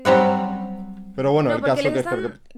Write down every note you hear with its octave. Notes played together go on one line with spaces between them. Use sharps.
F#3 G3 C4 F#5